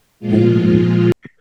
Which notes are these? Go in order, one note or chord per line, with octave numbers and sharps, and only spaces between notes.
A#2 F3 G#3 F4